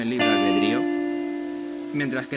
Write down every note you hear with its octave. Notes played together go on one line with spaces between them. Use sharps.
D4 F4 D5